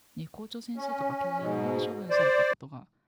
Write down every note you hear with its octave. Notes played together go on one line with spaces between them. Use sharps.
C#4
G#2 B2
C5 D5